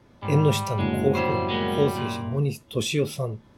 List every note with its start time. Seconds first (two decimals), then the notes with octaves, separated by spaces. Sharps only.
0.22 G#2 G3
0.79 F#1 A2 D3 F#3 G#3
1.15 F2 G3 E4 C5
1.49 G#3 A#3 B3
1.96 A#2